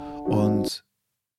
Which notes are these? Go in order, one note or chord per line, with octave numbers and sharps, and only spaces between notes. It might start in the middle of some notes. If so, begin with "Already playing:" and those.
Already playing: D3
F#3 C4 D#4 F#4